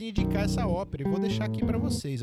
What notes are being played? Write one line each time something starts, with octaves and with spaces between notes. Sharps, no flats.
B1 F#2 D#3
G3
A2
E2 G#2 A#3 B3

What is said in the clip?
em indicar essa ópera e vou deixar aqui para vocês.